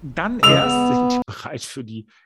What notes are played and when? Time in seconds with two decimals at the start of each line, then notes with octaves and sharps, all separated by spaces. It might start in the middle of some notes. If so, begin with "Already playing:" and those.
0.43 C#3 G#3 E6 F7
0.61 B3